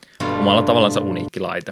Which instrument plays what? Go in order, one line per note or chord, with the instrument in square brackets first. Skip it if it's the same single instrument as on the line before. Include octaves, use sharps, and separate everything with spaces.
[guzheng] G2 B2 A3 F4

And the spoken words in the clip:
omalla tavallansa uniikki laite.